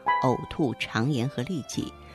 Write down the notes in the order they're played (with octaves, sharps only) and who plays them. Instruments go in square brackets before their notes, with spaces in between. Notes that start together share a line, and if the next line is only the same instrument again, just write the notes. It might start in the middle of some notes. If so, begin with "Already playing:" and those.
[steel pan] G#5 B5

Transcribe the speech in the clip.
呕吐、肠炎和痢疾。